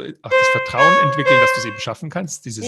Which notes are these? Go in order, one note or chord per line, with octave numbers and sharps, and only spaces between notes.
C5
C#5
C5